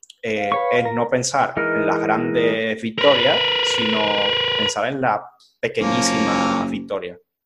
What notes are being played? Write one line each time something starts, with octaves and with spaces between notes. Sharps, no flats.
F5
B4 C#5 C#6
A#4
E3 G#3 D#4 A#4 F6
A#4 B4
F#1 F3 A#3 C#4